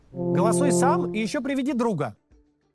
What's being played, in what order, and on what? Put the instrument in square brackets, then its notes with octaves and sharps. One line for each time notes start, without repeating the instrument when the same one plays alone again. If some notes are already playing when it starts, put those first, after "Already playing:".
[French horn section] C3 F3